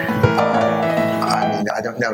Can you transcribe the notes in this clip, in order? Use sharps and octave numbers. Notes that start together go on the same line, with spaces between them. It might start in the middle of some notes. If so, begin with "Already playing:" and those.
Already playing: E3 C#5
A2 B4
E3 A#4
E3 D5
A2 C#5
D5
E3
E3 E5
D#5
A2 E5
E3
E3 F#5
E3 G5